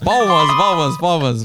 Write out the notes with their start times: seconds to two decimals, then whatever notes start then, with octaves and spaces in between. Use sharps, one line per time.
0.11 A6
0.20 D6
0.30 C6
0.40 B5
0.49 D#6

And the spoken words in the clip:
Palmas, palmas, palmas,